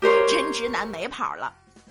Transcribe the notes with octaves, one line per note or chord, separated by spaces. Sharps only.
G4 A#4 C5 C#5